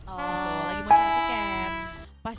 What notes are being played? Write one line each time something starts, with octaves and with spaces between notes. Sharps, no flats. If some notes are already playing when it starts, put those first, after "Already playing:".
D4
E4 G#5